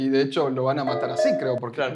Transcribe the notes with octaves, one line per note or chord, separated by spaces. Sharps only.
F4 A4 C5 D5 F5
D#5